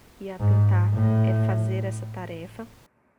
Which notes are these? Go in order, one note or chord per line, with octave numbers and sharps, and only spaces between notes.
G#2
A2